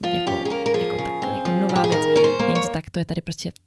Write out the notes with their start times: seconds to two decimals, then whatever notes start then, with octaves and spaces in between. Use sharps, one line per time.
0.03 F3 F4
0.27 C#4 G4
0.45 G#4
0.50 A#3 A#4
0.66 A#4
0.74 F3 G#4
0.98 C#3
1.22 C4
1.45 F3
1.69 C#3
1.76 G4
1.84 G#4
1.92 D#3 A#4
2.16 C#4 A#4
2.24 C5
2.39 A#3
2.55 C#5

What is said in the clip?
jako, jako, tak, jako nová věc. Není to tak, to je tady prostě